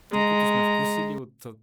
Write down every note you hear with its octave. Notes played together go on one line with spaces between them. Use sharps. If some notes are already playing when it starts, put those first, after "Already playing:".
G#3 A#5